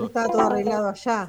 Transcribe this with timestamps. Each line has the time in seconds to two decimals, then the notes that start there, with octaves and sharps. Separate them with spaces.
0.25 F4 B4
0.38 C4 E4 F#4 G4
0.50 B3
0.67 A#3